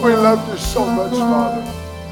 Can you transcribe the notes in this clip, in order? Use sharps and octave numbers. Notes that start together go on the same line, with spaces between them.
A#3
A3
B3
A#3
B3
A#3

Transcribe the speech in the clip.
We love you so much, Father.